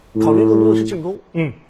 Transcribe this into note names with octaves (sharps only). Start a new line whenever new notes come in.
A2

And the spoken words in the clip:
考虑更多的是进攻，嗯，